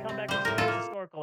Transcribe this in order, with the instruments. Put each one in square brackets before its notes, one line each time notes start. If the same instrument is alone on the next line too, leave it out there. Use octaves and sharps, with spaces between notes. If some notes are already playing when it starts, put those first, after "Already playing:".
Already playing: [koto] C3 G3
C4
G3 C5
A2 A#4
F4 A4
A#3